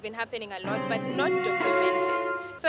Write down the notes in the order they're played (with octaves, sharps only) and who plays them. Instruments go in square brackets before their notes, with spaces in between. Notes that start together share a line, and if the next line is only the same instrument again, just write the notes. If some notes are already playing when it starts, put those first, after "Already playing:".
[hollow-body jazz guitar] B1 C#3 [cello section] G3 C4
[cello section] F#4 F5
[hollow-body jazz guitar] E4 A4 C#5 [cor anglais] F4